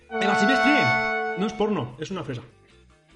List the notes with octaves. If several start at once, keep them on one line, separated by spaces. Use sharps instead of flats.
A3 F#5